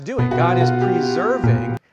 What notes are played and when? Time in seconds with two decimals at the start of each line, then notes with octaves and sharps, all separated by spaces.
0.19 B2 B3
0.31 F#4
0.39 F4
0.60 F#4
0.81 G4
1.44 A#2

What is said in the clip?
doing. God is preserving